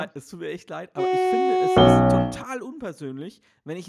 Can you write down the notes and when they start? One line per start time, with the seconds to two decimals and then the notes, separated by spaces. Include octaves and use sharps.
0.98 F#4
1.77 B1 C#4 G7